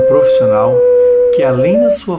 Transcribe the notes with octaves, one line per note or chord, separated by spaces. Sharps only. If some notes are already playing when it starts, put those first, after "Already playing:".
Already playing: C5
B4
C5
C5
D5